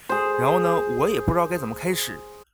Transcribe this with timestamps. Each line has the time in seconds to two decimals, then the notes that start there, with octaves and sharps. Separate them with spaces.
0.09 G#4 C5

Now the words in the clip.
然后呢，我也不知道该怎么开始，